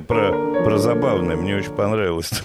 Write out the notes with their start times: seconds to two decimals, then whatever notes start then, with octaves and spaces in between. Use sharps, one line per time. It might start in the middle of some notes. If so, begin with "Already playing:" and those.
0.11 D3 A#4
0.28 A#3 A#4
0.44 D3
0.54 C#5
0.59 F3
0.75 D3
0.91 A#3
1.07 D3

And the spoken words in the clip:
про, про забавное. Мне очень понравилось